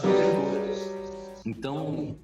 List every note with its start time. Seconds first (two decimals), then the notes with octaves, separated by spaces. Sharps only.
0.03 F#3 G3 D#4 G4 B4 D5